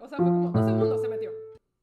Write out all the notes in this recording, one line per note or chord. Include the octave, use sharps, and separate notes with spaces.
F3
A2
A4